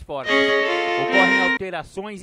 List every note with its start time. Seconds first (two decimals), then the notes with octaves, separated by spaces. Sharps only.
0.25 C#4 G#4 D#5
0.63 F4 A4
1.08 C4 A#4